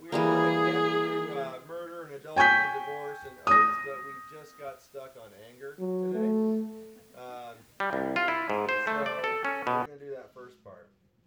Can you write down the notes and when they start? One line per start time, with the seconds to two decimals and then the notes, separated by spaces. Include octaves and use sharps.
0.12 E3 G3 A#3 G#4
2.36 G5 G#5 C#6 G6 B6
3.47 D#6 A#6
5.79 F#3
6.15 A3
7.80 G3
7.93 C2
8.16 F4
8.28 E4
8.50 G#2
8.69 C5
8.87 A3
9.06 D5
9.24 A4
9.45 C#4
9.67 B2